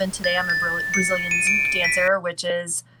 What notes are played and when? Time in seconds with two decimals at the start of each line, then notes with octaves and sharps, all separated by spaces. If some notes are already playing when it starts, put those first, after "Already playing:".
0.24 A6
0.50 A6
0.94 C#7
1.31 D#7
1.47 D7
1.84 B6